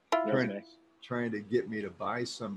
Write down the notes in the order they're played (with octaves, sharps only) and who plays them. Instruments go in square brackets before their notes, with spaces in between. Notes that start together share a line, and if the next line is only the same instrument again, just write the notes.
[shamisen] E4 F4